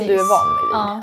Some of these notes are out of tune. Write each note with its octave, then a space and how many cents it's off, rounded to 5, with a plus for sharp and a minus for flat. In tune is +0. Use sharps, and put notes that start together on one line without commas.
D6 -10